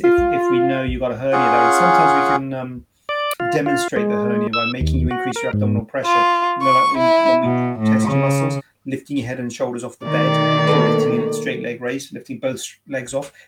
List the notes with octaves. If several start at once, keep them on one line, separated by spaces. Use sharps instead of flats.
F4
C#4 F4 G#4 F#5
D5
F4
F4
G#3
E6
D#2
F#4
A#4
G#2
F4
C#6
E4
B2
A2
C#3
B2 D#3 A3 D5
A#3 A4 B4